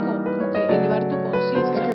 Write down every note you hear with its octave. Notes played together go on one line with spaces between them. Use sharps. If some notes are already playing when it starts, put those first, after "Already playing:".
Already playing: E3 G3 A#3 D#4 A#4
B4
C#5
D#5
C#3 F#3 A3 D5
D5
C#5
B4
D3 F#3 B3 C5
F5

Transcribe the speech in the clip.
co- como que elevar tu conciencia, o sea,